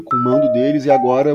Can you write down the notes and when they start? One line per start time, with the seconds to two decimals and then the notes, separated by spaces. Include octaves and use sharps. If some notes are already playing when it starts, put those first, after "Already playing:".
0.11 E6
0.32 D#5
0.90 G5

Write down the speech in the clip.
com o mando deles, e agora